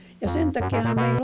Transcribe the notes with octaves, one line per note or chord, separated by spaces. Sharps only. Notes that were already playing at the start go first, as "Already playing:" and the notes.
F2
F#2
G#2
A#2
B2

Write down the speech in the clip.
Ja sen takiahan meillä